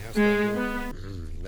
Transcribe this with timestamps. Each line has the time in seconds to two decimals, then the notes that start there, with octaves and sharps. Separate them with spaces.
0.18 G#3
0.55 B3